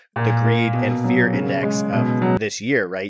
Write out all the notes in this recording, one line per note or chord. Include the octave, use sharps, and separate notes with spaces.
A#2
A#3
B2
F#3
C#3
G#3
B2
F#3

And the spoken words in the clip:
the greed and fear index of this year, right?